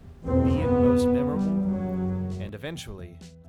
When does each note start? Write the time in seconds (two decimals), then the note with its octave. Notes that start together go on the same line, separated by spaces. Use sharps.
0.24 F#1 E2 B2 C4
0.59 B3
1.29 G3
1.63 F#1 F#2 F#3